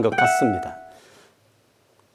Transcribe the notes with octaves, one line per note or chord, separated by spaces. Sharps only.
G5
F#5
E5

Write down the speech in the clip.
것 같습니다.